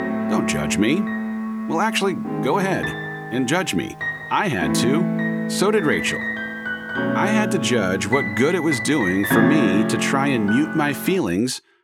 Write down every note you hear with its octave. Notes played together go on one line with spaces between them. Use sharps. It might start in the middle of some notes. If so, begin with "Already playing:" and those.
Already playing: A2 F#3 A3 C4 A#6
A#6
D#3 G#3 C4
A6
A#6
E3 A3 C4
A#6
A6
B6
A#6
A#6
G6
F#6
F#6
B2 F#3 A3 C#4 G6
B6
B6
A#6
A6
C3 F3 A3 C#4 G#6
F#6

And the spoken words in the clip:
Don't judge me. Well, actually, go ahead and judge me. I had to. So did Rachel. I had to judge what good it was doing for me to try and mute my feelings